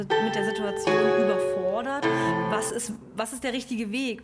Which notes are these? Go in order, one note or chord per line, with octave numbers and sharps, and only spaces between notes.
G4 A4
F#4 G#4 C#5 G#5
A2 C3 A4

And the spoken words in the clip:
mit der Situation überfordert. Mhm. Was, ist, was ist der richtige Weg?